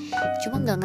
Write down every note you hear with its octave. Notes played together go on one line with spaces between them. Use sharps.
D#5 F#5 F#6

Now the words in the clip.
cuma nggak